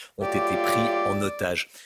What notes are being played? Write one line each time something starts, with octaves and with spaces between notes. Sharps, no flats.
F#3 A3 F4 G4 D5